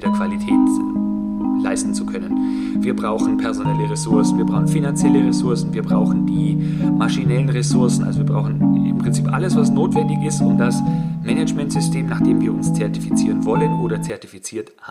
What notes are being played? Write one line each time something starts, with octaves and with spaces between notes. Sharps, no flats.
G#3 B5
C4 D#4
G#3
C4 D#4
G#3
C4 D#4
G#3
C4 D#4
D#3 A#5
F#3 B3 D4
D#3
F#3 B3 D4
D#3
F#3 B3 D4
D#3
F#3 B3 D4
D3
G3 A#3 C#4
D3
G3 A#3 C#4
D3
G3 A#3 C#4
D3 G#5
G3 A#3 C#4
E3
A3 C4 D#4
E3 G#5
A3 C4 D#4
E3
A3 C4 D#4
E3 A5